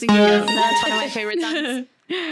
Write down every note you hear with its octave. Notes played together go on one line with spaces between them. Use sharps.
G#3
A#5